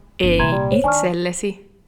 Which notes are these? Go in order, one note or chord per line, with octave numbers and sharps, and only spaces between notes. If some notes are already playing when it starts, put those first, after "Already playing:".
G1 C#4
C2 A#2 E3 A#5 C6 G#6
G3
C5 C#5
D#3 D4 G#5 C#6 F6